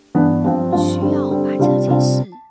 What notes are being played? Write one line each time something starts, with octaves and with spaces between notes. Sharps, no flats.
G2 E3 B3 D4
G2 F3 C4 F4
G2 F3 C4 F4
D3 G3 C4
D3 G3 C4
C3 G3 D4 F4
C3 G3 D4 F4